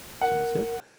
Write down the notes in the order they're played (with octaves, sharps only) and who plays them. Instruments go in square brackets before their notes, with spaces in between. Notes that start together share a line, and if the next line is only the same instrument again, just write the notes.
[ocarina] A#4 [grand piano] F#5